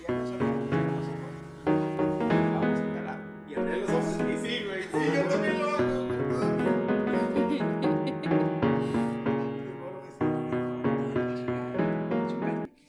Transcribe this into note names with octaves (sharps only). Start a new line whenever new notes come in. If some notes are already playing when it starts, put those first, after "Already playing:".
B2
A#2 C#3
C#3 E3
D#3 F#3
D#3 F#3
A#3
E3 G#3
G#3 B3
F#3 A#3
E3 G#3
G#3 B3
D#3
E3
F#3
G#3
F#3 A#3
B2
B2
C#3
B2
E3 G#3
B3
F#3 A#3
G#3 B3
B3
F#3 A#3
F#3 A#3
E3 G#3
D#3 F#3
E3
D#3 F#3
A#2 C#3
A#2
A#2 C#3
B2 D#3
B2
A#2 C#3
B2
B2
F#3
E3 G#3
F#3 A#3
E3 G#3